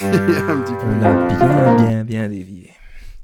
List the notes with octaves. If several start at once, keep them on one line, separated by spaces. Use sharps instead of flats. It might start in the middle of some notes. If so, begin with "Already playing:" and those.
Already playing: G2 G3
F2 F3
F4
D4
C4
A#3